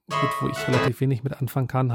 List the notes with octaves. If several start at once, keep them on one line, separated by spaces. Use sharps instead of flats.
C#5 D#5 E5 B5 C6
A4 E5 F#5
A2 E3 G3 C4 D#5 G#5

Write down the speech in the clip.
Gut, wo ich relativ wenig mit anfangen kann.